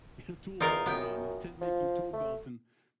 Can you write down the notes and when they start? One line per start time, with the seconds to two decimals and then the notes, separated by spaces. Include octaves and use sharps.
0.60 E2 D#4 F4 A#4
0.86 F#2 B3 G5
1.61 F3
2.13 A3